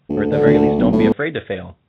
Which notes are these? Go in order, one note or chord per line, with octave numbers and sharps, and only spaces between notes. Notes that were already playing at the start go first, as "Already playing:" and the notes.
D2
D3
D2
B1
A2